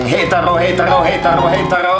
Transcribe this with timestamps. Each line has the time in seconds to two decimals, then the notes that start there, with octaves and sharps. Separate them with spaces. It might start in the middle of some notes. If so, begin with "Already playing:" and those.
Already playing: B1 B2 F#3
0.19 B1 C6
0.54 B2 F#3
0.89 F1 G#5
1.05 G5
1.23 F2 D3 F#3 G#5
1.39 A#5
1.57 C6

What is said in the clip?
Hetero, hetero, hetero, hetero.